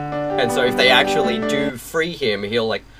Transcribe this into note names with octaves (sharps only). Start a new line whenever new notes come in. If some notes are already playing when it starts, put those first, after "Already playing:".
Already playing: D3
D4
G4
B3
G3
D4
G4
A3
D4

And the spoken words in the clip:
And so if they actually do free him, he'll like